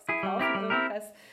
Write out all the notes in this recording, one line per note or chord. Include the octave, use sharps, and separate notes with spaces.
E4 G#4
G3
C4 E4 G4 A#4
G3
C4 E4 G4 A#4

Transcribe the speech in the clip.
Sie kaufen irgendwas,